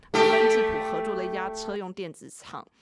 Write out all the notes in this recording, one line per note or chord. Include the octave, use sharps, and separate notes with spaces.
A3 G4 A4